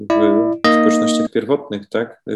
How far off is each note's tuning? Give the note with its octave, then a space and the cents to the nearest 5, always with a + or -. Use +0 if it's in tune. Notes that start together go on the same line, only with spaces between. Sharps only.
E4 +10 D5 +30
A#3 +0 D#4 +0 D#5 +0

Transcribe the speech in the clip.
w społecznościach pierwotnych, tak?